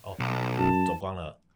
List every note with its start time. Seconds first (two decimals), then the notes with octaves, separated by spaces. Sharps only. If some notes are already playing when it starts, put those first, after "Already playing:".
0.20 B1
0.58 F#2 A5